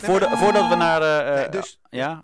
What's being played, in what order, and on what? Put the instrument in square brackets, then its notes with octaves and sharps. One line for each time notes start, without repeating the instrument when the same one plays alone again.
[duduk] A#3 [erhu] G#5 [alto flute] A5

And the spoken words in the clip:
Voordat, voordat we naar... eh, eh, nee, dus, ja?